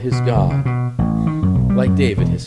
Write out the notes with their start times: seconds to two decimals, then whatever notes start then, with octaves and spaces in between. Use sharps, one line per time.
0.12 B2
0.35 F#1
0.50 C#3
0.65 B2
0.99 A1
1.27 D#3
1.42 F#2
1.55 B1
1.70 G3
1.86 F#2
2.17 E1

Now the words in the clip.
his God, like David his